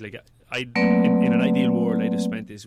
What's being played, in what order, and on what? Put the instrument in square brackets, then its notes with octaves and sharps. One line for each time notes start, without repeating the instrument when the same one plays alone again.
[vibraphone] F#3 A3 A#3 C4 B4 D5